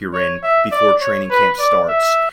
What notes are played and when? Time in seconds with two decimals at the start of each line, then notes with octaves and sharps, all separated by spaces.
0.14 C#5
0.43 E5
0.71 D5
1.01 C#5
1.30 B4
1.59 D5
1.88 E5